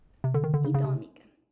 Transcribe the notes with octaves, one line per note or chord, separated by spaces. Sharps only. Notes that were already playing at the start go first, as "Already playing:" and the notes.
C3
D3
D#3
D3
C#3
C#3
C3